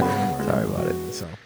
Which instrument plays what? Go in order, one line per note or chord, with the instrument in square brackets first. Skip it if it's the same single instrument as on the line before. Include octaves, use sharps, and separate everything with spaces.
[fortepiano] C#3 [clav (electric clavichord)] B3
[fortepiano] G#3
F#4